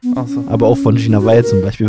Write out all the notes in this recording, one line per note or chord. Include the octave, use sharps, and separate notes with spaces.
B3
C#4
C#4
D#4
F#4
A#4
A#4